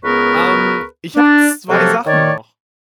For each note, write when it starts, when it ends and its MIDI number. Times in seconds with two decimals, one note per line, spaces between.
0.04 0.84 37
0.04 0.84 59
0.04 0.84 68
0.04 0.84 70
0.04 0.84 71
0.04 0.84 85
1.15 1.48 62
1.69 1.93 48
1.69 1.93 53
1.69 1.93 54
1.69 1.93 58
1.69 1.93 66
1.69 1.93 69
2.06 2.32 51
2.06 2.32 73
2.06 2.32 74